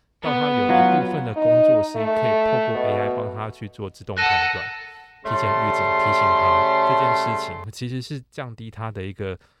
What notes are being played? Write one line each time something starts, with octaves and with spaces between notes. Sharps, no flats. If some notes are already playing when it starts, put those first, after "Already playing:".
B3
F#3 F4 F#4
D#4
A3
B2
A4 F#5 F#6 A#6 D#7
C#3 G3 A3 C#4 A5 C6